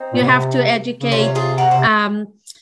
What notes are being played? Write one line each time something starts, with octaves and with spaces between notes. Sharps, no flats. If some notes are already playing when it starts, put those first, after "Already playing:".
Already playing: C4 D#4
A#2
C3
C#3
C3 C#4 F4
F4 G#4
F#4 A#4
C5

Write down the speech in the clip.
You have to educate um,